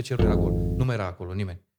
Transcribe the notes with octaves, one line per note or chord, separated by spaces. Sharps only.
G#1 F2